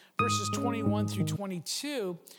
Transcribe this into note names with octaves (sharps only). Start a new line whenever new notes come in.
G#2 D#6
G#3 C#4
G#2
D#3